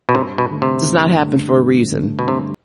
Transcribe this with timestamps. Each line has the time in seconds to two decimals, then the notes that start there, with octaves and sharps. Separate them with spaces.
0.09 B2
0.14 G2 C3
0.38 B2
0.51 D3 A3
0.62 C3
0.86 G2
1.21 D3 A3
1.57 G2
1.92 D3 A3
2.19 B2
2.28 G2 C3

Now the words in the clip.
does not happen for a reason.